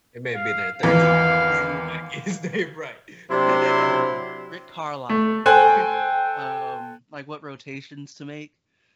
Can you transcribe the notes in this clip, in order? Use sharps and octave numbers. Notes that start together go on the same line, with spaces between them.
F5
G#1 E2 E3 F5
C3 F#3 C4 D4 E4 C6
A3
A4 C5 G5 G#5 F#6